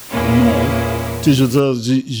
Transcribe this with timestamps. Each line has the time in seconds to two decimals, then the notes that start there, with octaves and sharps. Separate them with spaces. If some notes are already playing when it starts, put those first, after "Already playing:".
0.12 E2 A#2 G#3 A#3 C#4 E4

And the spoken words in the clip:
Non. Tu sais, je veux dire,